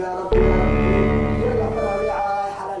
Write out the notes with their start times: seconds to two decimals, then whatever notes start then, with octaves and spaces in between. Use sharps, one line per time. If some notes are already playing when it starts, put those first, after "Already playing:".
0.32 D#1 D2 G#2 A4
1.75 D5